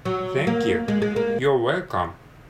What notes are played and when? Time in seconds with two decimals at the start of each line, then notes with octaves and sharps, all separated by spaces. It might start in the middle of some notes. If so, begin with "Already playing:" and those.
0.05 F#3
0.47 A#3
0.88 G#3
1.02 G#3
1.16 A#3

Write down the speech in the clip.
Thank you. You're welcome.